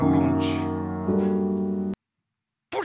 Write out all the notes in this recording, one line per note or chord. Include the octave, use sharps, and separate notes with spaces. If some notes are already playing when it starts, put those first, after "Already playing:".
Already playing: F#2 D#3 F#3 A#3 C#4
G3 A#3 D4 F#4 A4